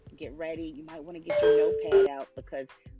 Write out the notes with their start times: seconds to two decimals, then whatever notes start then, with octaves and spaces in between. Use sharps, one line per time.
1.30 D5
1.43 A4
1.92 G4